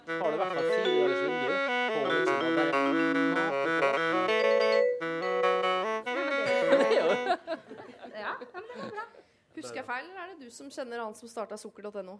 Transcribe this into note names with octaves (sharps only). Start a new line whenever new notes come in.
E3
A3
F#3
F#3
E3 B4
A3 A4
B3 F#4
C#4
B3
C#4
B3
A3
F#3 E4
E3 F#4
C#3
E3 E4
E3
C#3 C#4
E4
E3
C#4
E3
E3
C#3
E3
C#3
C#3
E3 E4
F#3
A3 B4
A3 C#5
B4
A3 C#5
B4
E3
F#3 B4
F#3
F#3
A3
B3
C#4
C#4
B3 C#5
E3
A3
B3
B3